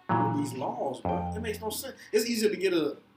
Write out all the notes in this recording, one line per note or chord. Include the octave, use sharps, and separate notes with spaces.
A#2 E3 F#3
F2 G5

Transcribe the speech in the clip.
with these laws, bro? It makes no sense. It's easier to get a,